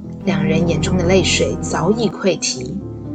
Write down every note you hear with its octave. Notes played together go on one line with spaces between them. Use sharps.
F1 D#2 G3
D#3